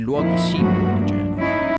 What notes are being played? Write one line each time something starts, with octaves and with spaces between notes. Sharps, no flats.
F2 A#2 D#3 F3 E4
G2 F3 F#3 A3 A#3 F#4
D4
C#4 D#4 E4